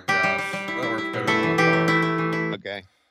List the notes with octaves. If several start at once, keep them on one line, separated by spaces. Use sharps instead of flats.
G3 G4
G3
G3
G3
E4
E4
E4
B2
A3 E4 A4
E3
E3 G4
A3
A3 E4
A3
E3
E4